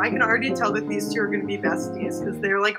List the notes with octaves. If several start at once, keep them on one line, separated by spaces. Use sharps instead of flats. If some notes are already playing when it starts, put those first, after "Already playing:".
Already playing: G#2
F3 C4
G#2
F3 C4
D3
G#3 D#4
D3
G#3 D#4
G#2
F3 C4 D#4
G#2
F3 C4 D#4
D#2